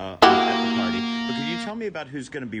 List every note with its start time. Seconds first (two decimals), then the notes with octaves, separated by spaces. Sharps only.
0.22 A#3 E4 F#4 G4 F5